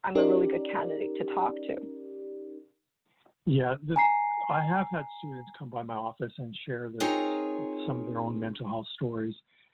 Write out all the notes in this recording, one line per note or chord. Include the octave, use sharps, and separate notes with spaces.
C#4 D#4 G4 A#4 D5
G#5 A#5 C7
C4 D#4 F4 G#4 A#4 C#5